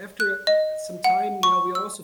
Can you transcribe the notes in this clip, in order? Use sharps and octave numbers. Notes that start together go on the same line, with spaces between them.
F#6
D#5
F#5
C#6
E6